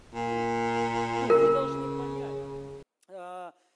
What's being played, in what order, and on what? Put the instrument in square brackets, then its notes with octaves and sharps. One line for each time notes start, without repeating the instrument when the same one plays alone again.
[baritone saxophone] A#2
[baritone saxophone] C#3 [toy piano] A#4